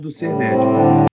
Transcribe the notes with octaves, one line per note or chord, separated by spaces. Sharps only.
A2 G3
C3 C4
D3 D4